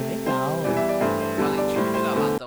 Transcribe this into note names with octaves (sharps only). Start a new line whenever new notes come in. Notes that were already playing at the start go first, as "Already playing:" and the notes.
Already playing: C3 A3
C3 G3 C5
E2 E3 G3 D5
E5
D5
G2 E3 A3 C5
C5
E2 D3 G3 A4
D5
A2 G3 C5
C5
E2 D3 A3